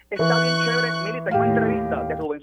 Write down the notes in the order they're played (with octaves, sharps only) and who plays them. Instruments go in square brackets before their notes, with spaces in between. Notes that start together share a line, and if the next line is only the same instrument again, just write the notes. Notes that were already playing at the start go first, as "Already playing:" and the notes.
[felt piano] E3 [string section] C#6 F#6
[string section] D#2 A2 [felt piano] G4 F5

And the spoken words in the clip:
está bien chévere. Mili, tengo entrevista de Rubén